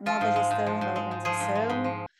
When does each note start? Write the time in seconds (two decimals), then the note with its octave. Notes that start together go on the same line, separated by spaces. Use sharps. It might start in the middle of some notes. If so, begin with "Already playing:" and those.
0.06 F3 F4
0.21 G#2
0.36 G#3
0.51 G#2
0.66 F3
0.81 G#2
0.96 G#3
1.11 G#2
1.25 F3 G#4
1.40 G#2
1.55 G#3
1.69 G#2
1.84 F3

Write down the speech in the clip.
Nova gestão da organização,